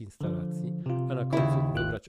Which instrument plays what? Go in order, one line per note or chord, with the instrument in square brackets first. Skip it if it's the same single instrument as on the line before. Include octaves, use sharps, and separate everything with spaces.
[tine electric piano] D3 F3
C3 F4
[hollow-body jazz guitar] D#2 E4 [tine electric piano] C#3
[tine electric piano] G#1 F4 F#6